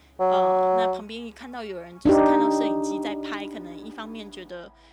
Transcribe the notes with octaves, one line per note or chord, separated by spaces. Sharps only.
F#3
D4 D#4 G4